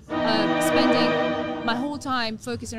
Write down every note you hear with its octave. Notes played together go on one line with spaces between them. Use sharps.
E3 B3 D#4 D5 D#5 G5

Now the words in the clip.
Uh, spending my whole time focusing